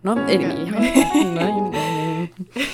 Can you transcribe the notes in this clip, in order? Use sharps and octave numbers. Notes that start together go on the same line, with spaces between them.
A2 E3 B3 C#4 C#5
E4 E5
G#5
F#4 F#5
G#2 F#3 B3 G#4 G#5
A4 A5